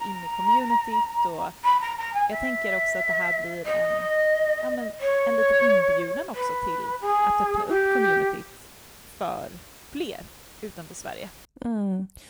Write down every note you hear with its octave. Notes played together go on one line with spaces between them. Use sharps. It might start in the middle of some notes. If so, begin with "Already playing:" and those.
Already playing: A#5
B5
A#5
A#5
G#5
E5
D#5
C#5
B4
G#4
G4